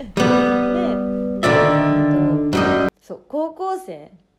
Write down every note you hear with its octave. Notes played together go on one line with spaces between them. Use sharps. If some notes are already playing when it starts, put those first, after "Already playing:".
G3 B3
D3 D#3 D5 E5
F#2 G3 D#5